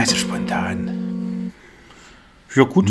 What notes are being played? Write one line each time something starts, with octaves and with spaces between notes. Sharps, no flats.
F#3 A#3 B4 C5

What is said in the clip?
also spontan. Ja, gut.